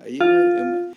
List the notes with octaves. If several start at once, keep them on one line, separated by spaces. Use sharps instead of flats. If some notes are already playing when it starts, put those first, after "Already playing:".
F4